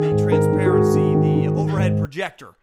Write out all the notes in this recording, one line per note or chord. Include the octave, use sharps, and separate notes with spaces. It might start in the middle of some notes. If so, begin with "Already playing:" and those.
Already playing: D#3 G#4
G#2
D#3 A#4
D#3
F#4
G#2 G#4
D#3
D#3
D#3
D#3
G#2